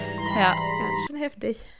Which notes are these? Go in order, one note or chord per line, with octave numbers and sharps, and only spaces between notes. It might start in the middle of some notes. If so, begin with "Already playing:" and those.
Already playing: G#2 E3 G3 A#5
C6
G#2 E3 G3 B5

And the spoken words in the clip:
ja, ja schon heftig.